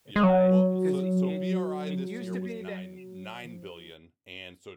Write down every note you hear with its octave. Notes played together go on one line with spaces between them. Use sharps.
G#3
F#3
D#3
F3